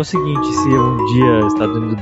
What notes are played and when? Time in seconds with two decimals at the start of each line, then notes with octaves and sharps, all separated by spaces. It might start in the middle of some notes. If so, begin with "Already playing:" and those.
0.15 F#4 C#6
0.35 D#4 D6
0.57 D#4 C#6
0.72 C#6
0.78 A#4 C6
0.99 F#4 B5
1.21 D#4 C6
1.42 D#4 D6
1.64 A#4 D#6